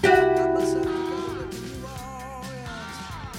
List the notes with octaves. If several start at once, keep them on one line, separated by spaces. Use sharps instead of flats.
E4 F#4 G4